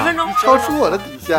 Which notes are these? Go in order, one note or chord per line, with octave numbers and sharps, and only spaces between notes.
D6
G5
D#6
E5
G#5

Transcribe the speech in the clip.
十分钟，超出我的底线。